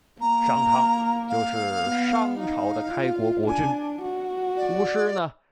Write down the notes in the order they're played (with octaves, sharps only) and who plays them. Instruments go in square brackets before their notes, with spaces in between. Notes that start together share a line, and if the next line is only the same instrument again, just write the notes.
[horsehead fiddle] A#3 [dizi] A#5
[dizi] F5
[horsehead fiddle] B3
[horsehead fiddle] D#4 [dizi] F5
[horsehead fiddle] F4
[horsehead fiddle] D4 [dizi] G#5
[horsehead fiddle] F#4
[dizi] D5